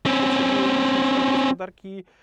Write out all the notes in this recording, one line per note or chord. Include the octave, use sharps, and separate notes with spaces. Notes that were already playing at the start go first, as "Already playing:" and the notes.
C4 C#4